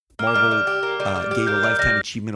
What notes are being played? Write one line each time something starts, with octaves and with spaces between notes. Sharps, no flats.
A#3 F6
D6
G3 F6
G3
G4
A#3
G3
G3
G4
A#3 G6
G3
G3 A#6